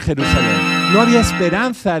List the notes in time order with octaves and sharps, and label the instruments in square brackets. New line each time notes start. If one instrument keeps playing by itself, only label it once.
[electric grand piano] D#3 C4 [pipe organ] F3 [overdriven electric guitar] D#4 [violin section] E6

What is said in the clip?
Jerusalén. No había esperanza